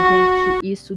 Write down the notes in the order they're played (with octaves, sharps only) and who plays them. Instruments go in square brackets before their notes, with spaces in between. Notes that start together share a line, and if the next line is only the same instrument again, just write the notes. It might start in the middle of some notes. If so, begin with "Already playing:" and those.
Already playing: [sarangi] F#4